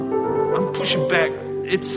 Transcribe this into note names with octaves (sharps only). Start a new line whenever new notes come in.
A4
A#4
A4
B4
C#5
C5
A#4